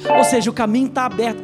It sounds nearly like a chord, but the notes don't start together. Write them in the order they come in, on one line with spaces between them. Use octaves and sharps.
D5 A5 F5